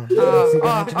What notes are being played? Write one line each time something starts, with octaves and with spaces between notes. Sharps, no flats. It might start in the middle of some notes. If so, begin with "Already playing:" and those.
F#4
A4
B4
C5
A#4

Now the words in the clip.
Ó, se ó, ó.